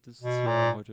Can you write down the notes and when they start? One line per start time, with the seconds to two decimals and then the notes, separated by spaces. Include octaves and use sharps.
0.21 B2
0.47 A#2